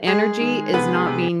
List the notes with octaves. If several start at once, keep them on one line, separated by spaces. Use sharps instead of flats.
G#3 G#4
D#3
C3 B3 B4
G#4
C3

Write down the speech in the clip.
energy is not being